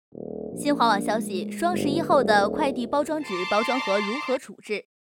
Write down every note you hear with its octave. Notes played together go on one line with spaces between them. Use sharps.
D#1
A#1
G#3
G1
D#1
A5 A#5 C6 D6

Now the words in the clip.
新华网消息：双十一后的快递包装纸包装盒如何处置？